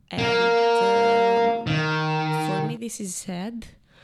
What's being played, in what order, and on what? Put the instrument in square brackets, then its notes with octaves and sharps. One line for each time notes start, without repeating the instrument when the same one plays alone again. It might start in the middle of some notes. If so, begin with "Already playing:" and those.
[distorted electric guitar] A#3
D#3